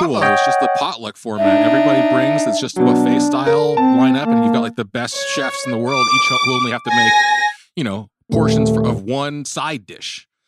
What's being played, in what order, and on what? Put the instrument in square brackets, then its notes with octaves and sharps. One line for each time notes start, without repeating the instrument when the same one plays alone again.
[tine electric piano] C#5 D#5 G5 [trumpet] F#5
[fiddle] D4 D#4 [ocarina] E5
[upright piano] B2 F#3 [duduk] D4
[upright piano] A#4
[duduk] C4 [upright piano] A5
[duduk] A#3
[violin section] C#5
D6
G#5 A#6
[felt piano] D#1 [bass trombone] A3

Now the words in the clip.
Potluck. It was just the potluck format. Everybody brings it's just buffet style lineup, and you've got like the best chefs in the world, each who only have to make, you know, portions for, of one side dish.